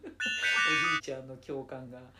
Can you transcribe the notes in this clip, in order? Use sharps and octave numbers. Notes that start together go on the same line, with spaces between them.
F#6 A6 E7 F7 G7
F#6 G6 B6 C#7 D#7 F7
D6 F#6 A#6 F7
G6 C#7 D#7
D#6